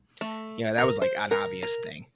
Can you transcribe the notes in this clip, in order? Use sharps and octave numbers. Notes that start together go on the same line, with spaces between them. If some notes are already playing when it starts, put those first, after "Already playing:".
A3
A#4
C5
A#4
A#4